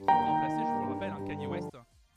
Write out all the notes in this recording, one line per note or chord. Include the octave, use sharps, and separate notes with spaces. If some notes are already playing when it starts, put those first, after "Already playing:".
Already playing: G2
A#3 G5 A#5
D#3
D#4
A#3
G2
G2
G2
G2
D3
F3